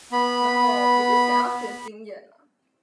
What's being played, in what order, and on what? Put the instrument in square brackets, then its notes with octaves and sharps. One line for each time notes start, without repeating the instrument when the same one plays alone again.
[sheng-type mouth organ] B3 B5